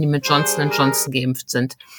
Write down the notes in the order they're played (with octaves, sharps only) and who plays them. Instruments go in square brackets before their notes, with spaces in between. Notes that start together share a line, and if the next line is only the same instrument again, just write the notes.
[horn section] G3 D4 G#4 [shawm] C5
[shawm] A#4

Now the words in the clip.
die mit Johnson Johnson geimpft sind.